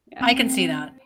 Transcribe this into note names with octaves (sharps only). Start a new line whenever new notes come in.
C4